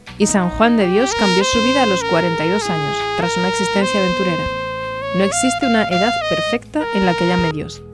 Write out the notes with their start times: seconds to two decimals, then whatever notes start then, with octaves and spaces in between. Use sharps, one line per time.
0.22 D#4
0.82 G4
1.12 A#4
1.41 C5
2.01 A#4
2.62 G#4
3.21 A#4
3.82 C5
5.02 C#5
5.32 F5
5.61 F5
5.91 F5
6.22 D#5
6.81 A#4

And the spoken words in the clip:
Y San Juan de Dios cambió su vida a los 42 años, tras una existencia aventurera. No existe una edad perfecta en la que llame Dios.